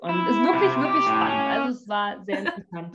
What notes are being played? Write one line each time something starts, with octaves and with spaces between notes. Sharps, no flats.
E4
C3
G4
A2
C#4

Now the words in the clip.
Und es ist wirklich, wirklich spannend. Also es war sehr interessant.